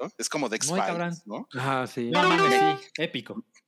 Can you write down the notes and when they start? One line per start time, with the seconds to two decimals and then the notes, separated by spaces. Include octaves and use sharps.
2.15 D4
2.23 F#4
2.30 E4
2.38 G4